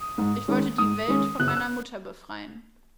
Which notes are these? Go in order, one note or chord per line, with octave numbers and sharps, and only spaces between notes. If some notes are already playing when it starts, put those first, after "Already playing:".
Already playing: D#6
G#2
D#3 G#3 C#4
G#2 D#6
D#3 G#3 C#4
F#1 F#6
E6
F#6